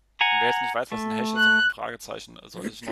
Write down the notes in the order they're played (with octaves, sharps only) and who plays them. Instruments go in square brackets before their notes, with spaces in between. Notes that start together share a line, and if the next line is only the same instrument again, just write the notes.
[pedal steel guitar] F#5 G#5 A#5
A3
[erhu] F#6